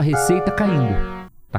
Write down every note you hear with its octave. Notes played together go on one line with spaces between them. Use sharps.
G#4 D5 F5 F#5
F#3 A#3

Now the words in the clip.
receita caindo. Tá